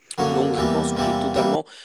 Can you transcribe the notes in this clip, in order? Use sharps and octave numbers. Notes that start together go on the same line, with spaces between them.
F#2 D3 F#3 A#3 C#4
E2 C3 E3 G3 A#3
E2 C3 E3 G3 A#3
C3 E3 G3 A#3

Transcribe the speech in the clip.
Donc je pense que j'ai totalement